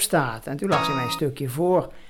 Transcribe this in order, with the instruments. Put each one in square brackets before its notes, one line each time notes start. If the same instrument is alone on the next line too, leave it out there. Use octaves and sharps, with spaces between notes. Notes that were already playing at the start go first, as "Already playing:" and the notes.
[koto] E3 C#4 C#5 [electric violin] A#5 D#6